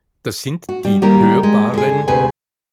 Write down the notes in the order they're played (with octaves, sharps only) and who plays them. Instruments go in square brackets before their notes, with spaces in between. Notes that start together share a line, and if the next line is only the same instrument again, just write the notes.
[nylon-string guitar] F#4
G3
D#3 G3 A#3 D#4 A#4
G#3
D3 G#4
D2 C3 B4 G#5